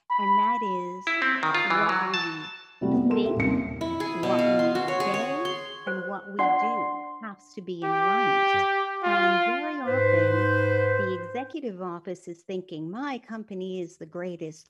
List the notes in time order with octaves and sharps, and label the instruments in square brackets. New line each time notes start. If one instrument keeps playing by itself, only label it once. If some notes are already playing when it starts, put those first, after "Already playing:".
[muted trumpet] B5
[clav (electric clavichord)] E4
C4
D#3
F4
E3
F#3
A5
[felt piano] C3 G3 A3 E4 F#4
B3
A4 A#4 C6 E7
G4 E5
D#1 D#2 C3 C#4 C#7
[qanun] E4
G#4
B2
F5
C6
F#4
C#5
G#4
C#5
C6
[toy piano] C5
[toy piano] D4 D5 F#5 [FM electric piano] C6
[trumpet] G4
F4
[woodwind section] G#2 B4 C5